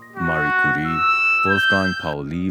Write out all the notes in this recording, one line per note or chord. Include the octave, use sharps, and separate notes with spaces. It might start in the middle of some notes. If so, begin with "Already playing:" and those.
F#4
E6
G6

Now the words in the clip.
ماری کوری، ولفگانگ پاولی